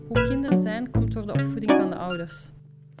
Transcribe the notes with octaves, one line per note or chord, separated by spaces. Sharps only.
A1 A#2 B4 F6 G#6 E7
F#3 D4
A1 A2
C#3 C#4
C#4 D#4 E4 F#4 D5 G#5
F6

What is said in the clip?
hoe kinderen zijn komt door de opvoeding van de ouders.